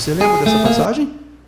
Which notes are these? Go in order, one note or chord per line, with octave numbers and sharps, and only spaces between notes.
G#4
A3
A#3